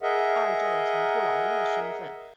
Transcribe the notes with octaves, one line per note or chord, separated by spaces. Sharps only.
G#4 A#4 D#5 E5 F#5